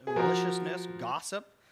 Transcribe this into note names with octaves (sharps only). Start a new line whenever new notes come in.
G#4
F3 F#4 A#4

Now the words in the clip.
maliciousness, gossip,